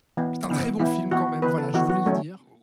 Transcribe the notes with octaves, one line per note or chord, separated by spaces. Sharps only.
E3 B3
E3 B3
E3 B3 E4
E3 B3 F#4
E3 B3 B4
A4
E3 B3 F#4
F#4
F#3 A3 C#4